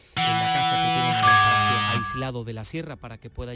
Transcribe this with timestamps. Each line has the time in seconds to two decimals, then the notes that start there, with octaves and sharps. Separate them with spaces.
0.17 E3 F#5
1.23 G#2 G#3 D6 G#6